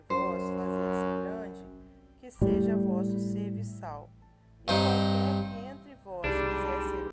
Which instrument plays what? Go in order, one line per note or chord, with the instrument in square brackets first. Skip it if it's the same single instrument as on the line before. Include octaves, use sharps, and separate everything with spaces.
[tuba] F#2 [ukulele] C5
[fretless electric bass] A2 G3
[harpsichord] G2 C4 D#4
[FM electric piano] C2 [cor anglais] G3 [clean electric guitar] D4 [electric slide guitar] D#4 G4 G#4